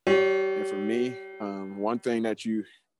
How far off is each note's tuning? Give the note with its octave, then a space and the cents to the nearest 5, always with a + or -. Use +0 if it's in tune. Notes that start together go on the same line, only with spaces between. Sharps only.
G3 -30 C#5 +0